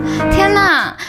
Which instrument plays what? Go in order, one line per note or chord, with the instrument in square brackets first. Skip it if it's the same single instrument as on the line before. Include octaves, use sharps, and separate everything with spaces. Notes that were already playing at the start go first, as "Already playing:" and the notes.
Already playing: [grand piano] G#1 G#2 D#3 A#3 D4
[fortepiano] D#4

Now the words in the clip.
天呐！